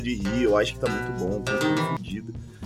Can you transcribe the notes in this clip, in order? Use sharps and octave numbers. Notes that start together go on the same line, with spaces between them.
C3
B2
C3
D#3
E3